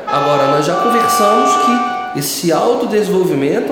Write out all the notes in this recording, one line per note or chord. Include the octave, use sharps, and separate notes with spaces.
G#5 A5 E6
F#5 G5 D6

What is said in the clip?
Agora, nós já conversamos que esse autodesenvolvimento